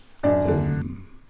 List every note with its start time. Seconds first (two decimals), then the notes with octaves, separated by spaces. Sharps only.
0.23 F#2 D4 D5
0.48 D3